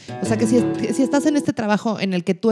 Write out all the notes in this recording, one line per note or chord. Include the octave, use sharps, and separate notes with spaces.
B2
A2 D3
E3 A3
D3 F#3
B2 E3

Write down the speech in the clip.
O sea, que si, es- que si estás en este trabajo en el que tú